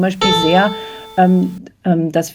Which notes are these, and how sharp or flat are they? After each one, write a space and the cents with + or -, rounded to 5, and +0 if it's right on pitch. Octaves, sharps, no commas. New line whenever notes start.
A4 +5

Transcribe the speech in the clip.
Beispiel sehr dass